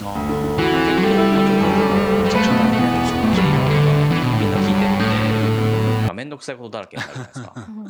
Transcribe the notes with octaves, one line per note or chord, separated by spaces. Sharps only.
D2
D3
D3
E3 F#4
C4
C4
F#3
G3 A3
E4
D3
A3
F#2
A3
F#1
A3
F#1 G3
A3 B4
B2
B2
A3
E3 B3
E2
E2
A1 A3
F#3 G3
D3
A1 C3
D3 A3
A3
D4
E3 B3
B2 B3
A2
G2 D3
G2 F#3
C2
F#3
A2 D3
A3
D3
D3
B3
F#3
B3